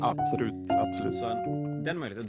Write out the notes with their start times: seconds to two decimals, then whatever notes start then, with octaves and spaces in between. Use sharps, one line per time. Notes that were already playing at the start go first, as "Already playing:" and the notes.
Already playing: D3
0.18 F#5
0.32 F#2
0.70 F#2 F5
1.07 F#3
1.46 D3